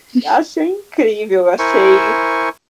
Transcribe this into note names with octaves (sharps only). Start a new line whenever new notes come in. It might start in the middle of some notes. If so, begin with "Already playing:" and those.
E4 A#4 C5 G#5 C#6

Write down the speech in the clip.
Achei incrível, achei